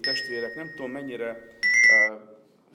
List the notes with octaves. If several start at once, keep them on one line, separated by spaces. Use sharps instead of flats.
A#6
B6
C7
B6